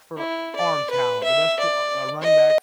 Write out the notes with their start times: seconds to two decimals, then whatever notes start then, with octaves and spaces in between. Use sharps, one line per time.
0.17 E4
0.55 D5
0.90 B4
1.23 E5
1.59 D5
2.21 D#5